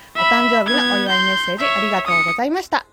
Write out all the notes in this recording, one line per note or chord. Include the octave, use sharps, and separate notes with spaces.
E5 B5
B3 G#6
C6 G6
C#5 E5
D#6 C#7